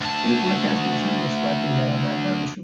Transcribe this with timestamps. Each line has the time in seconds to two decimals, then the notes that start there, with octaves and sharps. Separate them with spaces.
0.01 D2 A5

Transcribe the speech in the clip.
اونا که از موضوع مثبت نگرانن من بهشون